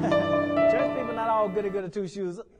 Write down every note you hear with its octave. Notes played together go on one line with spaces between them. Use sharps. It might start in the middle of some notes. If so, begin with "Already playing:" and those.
Already playing: G2 E3
D5
D5
E5
D5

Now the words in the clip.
church people not all good at two shoes